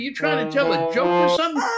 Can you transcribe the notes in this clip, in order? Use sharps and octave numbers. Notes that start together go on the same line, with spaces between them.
D#3
E3
F3